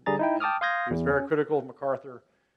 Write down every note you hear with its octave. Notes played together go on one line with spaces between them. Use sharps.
D3 G3 G#4 A#5 A6
D#4 E4 G5
G5 A5 D6 D#6 F6
F5 C6 D#6 G6 G#6 A#6
E2
C#4